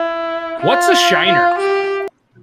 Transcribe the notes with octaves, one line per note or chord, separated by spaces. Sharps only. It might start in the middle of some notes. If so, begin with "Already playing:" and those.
Already playing: E4
F4
F4
G4